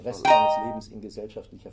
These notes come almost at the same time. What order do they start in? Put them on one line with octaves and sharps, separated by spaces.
G5 A#5 D#5